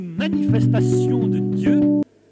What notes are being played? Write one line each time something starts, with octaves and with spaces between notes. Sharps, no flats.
G3
D4
B2
B2
F#4
F#4
D4
G3
G3
G3
D4
D4